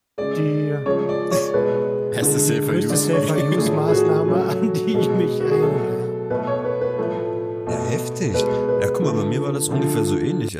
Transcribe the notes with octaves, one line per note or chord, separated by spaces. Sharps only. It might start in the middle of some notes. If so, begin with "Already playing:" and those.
C#3 G#3 D5
C#3 F3 G#3 C#5
D5
C#5
B2 G#3 B4
D3 G#3
D3 G#3 D5
C#5
D5
A2 F3 A3 G#4
G#4
F#4
C#3 F#3 A3
B2 G#3
F#4
G#4
B2 F#3 A3 A4
B2 A3 B4
C#5
B4
B4
A2 F3 A3
B2 A3
B2 G#3 B4
B4
D3 F3 A3
D3 F3 A3